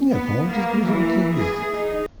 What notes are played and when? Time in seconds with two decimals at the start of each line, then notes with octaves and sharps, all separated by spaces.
0.12 B3
0.47 A#3
0.89 E3
1.37 G#4
1.72 D#4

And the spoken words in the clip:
нет, по-моему, здесь грузовики ездят.